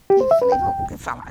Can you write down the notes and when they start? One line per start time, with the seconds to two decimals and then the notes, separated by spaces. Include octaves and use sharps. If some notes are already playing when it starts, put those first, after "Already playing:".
0.10 G4
0.21 C5
0.31 E5
0.42 B4
0.52 G5